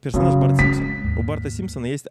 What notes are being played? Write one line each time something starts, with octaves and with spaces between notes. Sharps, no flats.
F#2 C#3 A3
G#3 C#4 B6
D#2 G#2